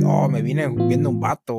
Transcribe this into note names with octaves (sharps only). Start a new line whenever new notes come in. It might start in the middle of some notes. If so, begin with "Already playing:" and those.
Already playing: D3 G3 D4 F4
A2 E3 B3 F4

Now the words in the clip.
Oh, me vine viendo un vato,